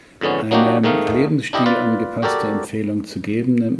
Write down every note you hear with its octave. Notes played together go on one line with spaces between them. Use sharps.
F2 G#2 D3 B3 C#4
F#3 A#3 D4 D#4 F#4 G4
G#2 D#3 A3 D#4 F5
D4 E4 G4 D#5
F4 B4 D5
F#4 G4 A4 A#4 D5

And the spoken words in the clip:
eine lebensstilanngepasste Empfehlung zu geben.